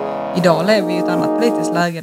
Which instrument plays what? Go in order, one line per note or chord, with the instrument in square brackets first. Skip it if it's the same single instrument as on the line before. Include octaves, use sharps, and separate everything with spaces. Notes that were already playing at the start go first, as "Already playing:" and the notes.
Already playing: [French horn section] E2 C#3 G#3
F#3 A#3 D#4 G#4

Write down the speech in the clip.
Idag lever vi i ett annat politiskt läge